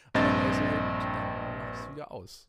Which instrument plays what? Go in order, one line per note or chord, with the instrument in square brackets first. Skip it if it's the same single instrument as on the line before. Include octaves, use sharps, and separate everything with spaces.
[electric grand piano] A#1 G2 C4 D#5 A6